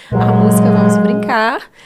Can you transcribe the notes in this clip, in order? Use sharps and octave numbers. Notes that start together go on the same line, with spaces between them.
A#2 F#3 G#3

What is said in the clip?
A música Vamos Brincar.